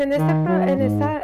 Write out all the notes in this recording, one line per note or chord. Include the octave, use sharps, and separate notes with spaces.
D#3
F#3
G#2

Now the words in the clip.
en este, en, esta,